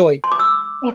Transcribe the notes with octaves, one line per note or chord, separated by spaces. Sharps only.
C6
D6
E6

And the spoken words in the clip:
voy? Es